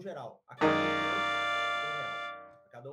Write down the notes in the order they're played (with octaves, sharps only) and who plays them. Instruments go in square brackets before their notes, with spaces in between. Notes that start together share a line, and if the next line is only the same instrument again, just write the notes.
[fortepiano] F#2 D#3 G#3 [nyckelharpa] D5 F5